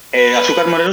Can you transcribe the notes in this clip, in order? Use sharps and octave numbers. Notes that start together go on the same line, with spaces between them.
B4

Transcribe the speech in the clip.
Eh, Azúcar Moreno